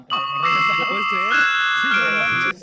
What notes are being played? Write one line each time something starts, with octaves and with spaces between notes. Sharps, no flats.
C#6 D#6 F#7
D6 E6 A#6 C7 E7
C7
F6 F#6 G#6 E7
F6 D7